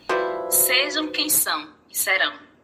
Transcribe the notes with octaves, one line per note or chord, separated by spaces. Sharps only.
F3 G3 E4 F#4 B4 C5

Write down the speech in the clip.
Sejam quem são e serão.